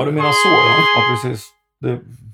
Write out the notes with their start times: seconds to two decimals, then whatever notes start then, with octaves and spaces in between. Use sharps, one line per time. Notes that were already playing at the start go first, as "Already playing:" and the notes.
0.20 G#4 G#5 C6